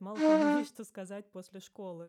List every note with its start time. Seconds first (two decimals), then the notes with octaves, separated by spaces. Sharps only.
0.17 D#4
0.37 D#4
0.42 D4